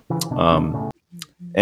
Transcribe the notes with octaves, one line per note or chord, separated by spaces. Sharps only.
C#3 E3
B2 D3
B2 D3
A2 C#3